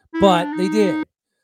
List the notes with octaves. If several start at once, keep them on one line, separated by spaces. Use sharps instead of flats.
E4
D#4
D4
D#4